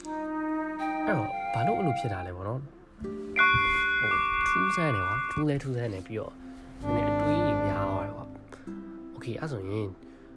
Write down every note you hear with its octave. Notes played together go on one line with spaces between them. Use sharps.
D#4
G5
F5
C#6 F#6 C7 D7
D6
G#1 D4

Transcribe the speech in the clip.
အဲ့တော့ဘာလို့အဲ့လိုဖြစ်တာလဲပေါ့နော်ဟိုထူးဆန်းတယ်ကွာထူးလဲထူးဆန်းတယ်ပြီးတော့နည်းနည်းအတွေးကြီးများသွားတယ်ကွာ okay အဲ့ဆိုရင်